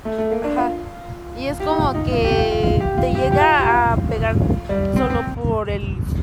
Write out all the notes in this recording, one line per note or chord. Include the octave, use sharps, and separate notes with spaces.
A3
A3
A#3
D4
F4
G4
D#4
F4
D#4
F4
G4
F4
F4
F4
G4
F4
G4
G4
F4
G4
F4
G3
C4
C4